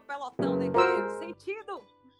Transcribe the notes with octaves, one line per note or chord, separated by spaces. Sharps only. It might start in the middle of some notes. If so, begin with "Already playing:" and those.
F#1 C#3 B3
F4 F#4 A#4 C5 E6
G#3